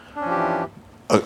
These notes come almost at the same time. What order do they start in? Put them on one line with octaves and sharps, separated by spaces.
D4 C#4 F3 G4 E3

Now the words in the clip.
a,